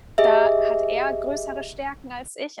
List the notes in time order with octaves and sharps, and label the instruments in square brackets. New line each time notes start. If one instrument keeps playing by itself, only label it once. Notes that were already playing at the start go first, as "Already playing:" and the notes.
[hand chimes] G4 G#4 D#5 E5